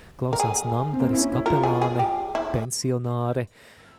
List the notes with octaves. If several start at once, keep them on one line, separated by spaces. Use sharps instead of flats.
A#4
G#4
C4
A#3
C4
E4
C#4
E4
F4 A#4
G#4
G#4
G4
E4